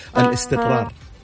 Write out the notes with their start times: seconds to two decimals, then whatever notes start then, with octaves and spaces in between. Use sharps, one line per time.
0.16 B3
0.56 A#3